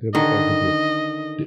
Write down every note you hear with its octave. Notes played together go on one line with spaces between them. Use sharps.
D3 D#3 D#5